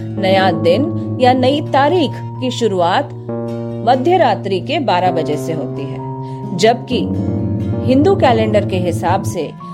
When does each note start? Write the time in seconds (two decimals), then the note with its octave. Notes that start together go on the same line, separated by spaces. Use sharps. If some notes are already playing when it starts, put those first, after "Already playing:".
Already playing: A2
0.17 A2
0.28 G#2
0.40 A2
1.50 A#2
3.28 A#2
5.06 C3
6.92 F#2
7.01 G2
7.10 G#2
7.19 A2
7.28 A#2
7.73 A#2
8.03 A2
8.32 A2